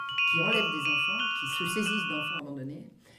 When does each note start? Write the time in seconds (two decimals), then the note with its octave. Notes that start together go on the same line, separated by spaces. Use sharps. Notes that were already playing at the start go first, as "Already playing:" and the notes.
Already playing: C#6 F6
0.09 F#7
0.18 D#7 F7
0.46 F7
0.52 D6 F6 E7 F#7
0.85 D#7 F7
1.19 C#6 F#6 F7 G7
1.53 F7 G7
1.86 D6 F#6 E7 F#7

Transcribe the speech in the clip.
qui enlèvent des enfants, qui se saisissent d'enfants abandonnés